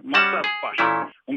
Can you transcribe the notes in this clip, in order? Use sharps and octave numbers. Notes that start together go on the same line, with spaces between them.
G3 C#4 F#4 F#5 A5
G#4
A#2 E3 A3 C#4 E4